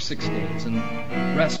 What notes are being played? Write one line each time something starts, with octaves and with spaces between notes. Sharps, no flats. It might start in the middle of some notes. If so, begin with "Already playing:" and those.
A2 D#3 E3 G#4
D3 A#3 D5
F#3 B3 E4 F5